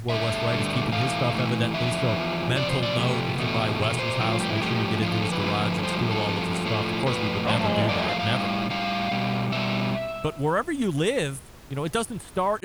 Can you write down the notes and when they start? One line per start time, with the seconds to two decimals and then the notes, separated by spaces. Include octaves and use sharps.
0.09 G2 D3 A3 E5
0.51 G2 D3 A3
0.92 A2 E3 A3 F5
1.32 A2 E3 A3
1.73 E2 D3 F3 E5
2.14 E2 D3 F3
2.56 F2 C3 D5
2.69 C5
2.83 D5
2.96 F2 C3 A3
3.38 E2 B2 A3
3.79 E2 B2 A3
3.99 C5
4.19 G2 F3 A3 E4
4.29 F4
4.40 G4
4.50 E4
4.60 G2 F3 A3 G4
5.01 F2 D3 F3 A3 F4
5.12 F4
5.22 A4
5.32 B4
5.43 F2 D3 F3 A3
5.83 G2 F3 A3 C5
6.11 A4
6.25 G2 F3 A3
6.65 A2 F3 A3
7.06 A2 F3 A3 B4
7.48 G2 F3 A3 C5
7.88 G2 F3 A3 D5
7.99 E5
8.09 F5
8.19 F5
8.29 A2 G3
8.70 A2 G3 F5
9.11 B2 G3
9.52 B2 G3 E5